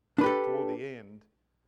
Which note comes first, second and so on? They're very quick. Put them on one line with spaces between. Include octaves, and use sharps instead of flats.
D4 B4 G4 A4